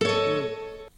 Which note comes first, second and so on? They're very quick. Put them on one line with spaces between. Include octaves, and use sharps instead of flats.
A4 C#5 D#5